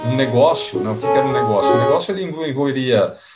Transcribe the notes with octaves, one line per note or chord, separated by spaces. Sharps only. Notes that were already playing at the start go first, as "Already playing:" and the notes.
Already playing: D#4
G#4
G#4
F#4
C#4 A4
G#4
C#4 G#4
F#4
G#4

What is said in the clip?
Um negócio, né? O que era um negócio? Um negócio ele envolveria